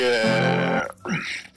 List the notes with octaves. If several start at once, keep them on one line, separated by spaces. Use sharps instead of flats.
C3 F3 A3 G5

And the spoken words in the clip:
Euh,